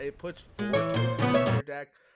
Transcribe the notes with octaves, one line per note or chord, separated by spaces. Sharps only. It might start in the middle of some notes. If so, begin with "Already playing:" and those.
G#3
E3 C#5
A#2 C5
C#3 F3 B3
B2 C#5 E5
F2 A#2 G3